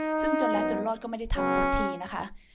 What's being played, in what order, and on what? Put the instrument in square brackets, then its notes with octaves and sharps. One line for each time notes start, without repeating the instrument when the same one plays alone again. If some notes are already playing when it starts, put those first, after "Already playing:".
Already playing: [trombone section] D#4
F#2 F#3 B3
F#2 C#3 F#3 B3 C#4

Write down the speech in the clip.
ซึ่งจนแล้วจนรอดก็ไม่ได้ทำสักทีนะคะ